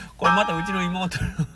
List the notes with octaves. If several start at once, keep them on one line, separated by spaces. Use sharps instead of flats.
G#5 A#5 D6 E6 G6